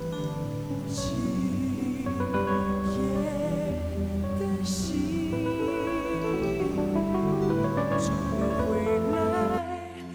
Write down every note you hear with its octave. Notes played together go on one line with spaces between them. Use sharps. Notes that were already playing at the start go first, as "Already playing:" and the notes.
Already playing: G1 E3 B4
D3
A2
C#4
B1 C#5
F#3
G2
B3
F#2 C#5
B4
G3 B4
C#5
C#2
G3
G1 D5
E3
E2
G3
F#2 C#5
F#3
B1
E3
A2 B4
B4
C#4 A4
C#5
B4
A1 C#5
B4
E3
A4
F#4
B1 G4
F#4
G3
D4
G1 E4
F#4
D3
G4
A2 B4
C#5
C#4 D5
C#5
D2
A3
D5
C#5
F#2 B4
A3 A4
G2 A4
A4
G3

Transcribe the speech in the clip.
今夜的星终有回来